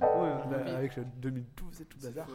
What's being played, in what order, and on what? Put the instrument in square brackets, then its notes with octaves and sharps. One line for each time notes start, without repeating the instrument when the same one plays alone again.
[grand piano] A4 B4 D5 D#5 F#5 G5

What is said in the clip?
hein. Ouais, là, Oui. avec le 2012 et tout le bazar.